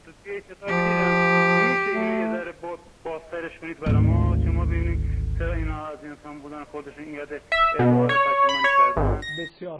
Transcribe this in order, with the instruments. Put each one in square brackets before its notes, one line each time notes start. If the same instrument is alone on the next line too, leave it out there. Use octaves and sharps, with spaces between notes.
[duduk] F3 [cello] G4
[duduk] A3
[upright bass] G#1 D2
[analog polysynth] E5
B2
C#5
B5
C#5
G#1
A#6